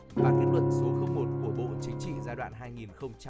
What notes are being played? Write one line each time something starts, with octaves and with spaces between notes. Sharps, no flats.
G#2 C#3 F4 F#4